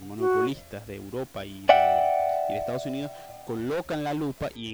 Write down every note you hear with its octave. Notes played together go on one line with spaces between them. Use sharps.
F#4
D5 E5 F#5 G5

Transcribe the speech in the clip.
monopolistas de Europa y de, y de Estados Unidos colocan la lupa y